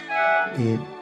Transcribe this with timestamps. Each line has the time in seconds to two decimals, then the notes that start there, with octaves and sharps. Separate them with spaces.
0.08 G#5
0.11 E5
0.15 F#5
0.18 G4